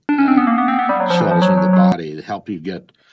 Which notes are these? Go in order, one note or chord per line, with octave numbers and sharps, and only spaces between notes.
D4
C#4
C4
B3
A#3
B3
C4
B3
G3
F#3
F3
E3
F3
F#3
F#3
F#3